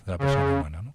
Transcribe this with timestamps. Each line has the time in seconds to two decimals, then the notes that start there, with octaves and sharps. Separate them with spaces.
0.19 C#3